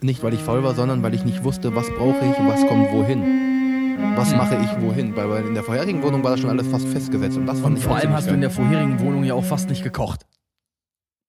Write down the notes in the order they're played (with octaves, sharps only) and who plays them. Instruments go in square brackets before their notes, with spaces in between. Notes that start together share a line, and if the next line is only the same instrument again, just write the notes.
[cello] D#3
F#3
A#3
C#4
C4
G#3
F#3
A#3
C#3
C3
C3
D#3
F#3
G#3
F#3
F#3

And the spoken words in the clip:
Nicht, weil ich faul war, sondern weil ich nicht wusste, was brauche ich, was kommt wohin. Was Hm. mache ich wohin? Weil, weil in der vorherigen Wohnung war das schon alles fast festgesetzt und das fand Und ich vor allem hast du geil. in der vorherigen Wohnung ja auch fast nicht gekocht.